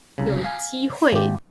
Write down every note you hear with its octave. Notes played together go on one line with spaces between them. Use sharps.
C2 C#3
F5 G#5
G#1 G4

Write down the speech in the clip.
有机会